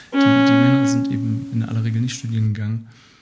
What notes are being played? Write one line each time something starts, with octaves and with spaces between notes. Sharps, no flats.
C#4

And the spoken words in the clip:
die, die Männer sind eben in aller Regel nicht studieren gegangen.